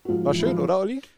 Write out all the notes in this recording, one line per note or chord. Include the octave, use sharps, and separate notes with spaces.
F#4
G#2 F3 F4
E3
E4
F3 F4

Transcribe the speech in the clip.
war schön, oder, Olli?